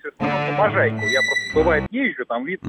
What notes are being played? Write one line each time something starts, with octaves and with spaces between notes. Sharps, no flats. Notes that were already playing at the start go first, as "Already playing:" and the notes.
D3
A2
B6
C2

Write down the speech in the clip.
в основном на Можайку. Я просто, бывает, езжу, там вид, mm-hmm.